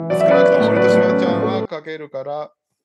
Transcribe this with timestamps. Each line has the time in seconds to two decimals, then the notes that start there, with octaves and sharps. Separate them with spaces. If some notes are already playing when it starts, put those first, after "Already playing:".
Already playing: E3
0.10 F#3 D5
0.21 E5
0.27 C#4 B4 D5
0.43 C#4
0.60 A2
0.76 F#3 B4 D5
0.93 A2
1.09 C#4
1.26 A2
1.43 A3